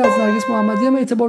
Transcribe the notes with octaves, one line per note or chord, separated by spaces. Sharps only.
C5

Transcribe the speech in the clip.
از نرگس محمدی هم اعتبار